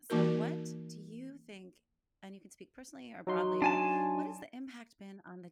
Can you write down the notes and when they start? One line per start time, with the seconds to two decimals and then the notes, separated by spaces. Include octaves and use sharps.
0.10 E3 A#3 D#4 F#4 A#4
3.27 F#3 D#4 C6
3.62 D4 G#5 A5